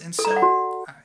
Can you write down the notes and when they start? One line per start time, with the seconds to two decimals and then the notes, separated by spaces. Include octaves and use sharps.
0.19 A4
0.25 A#5
0.31 D5
0.36 F#5
0.42 F#4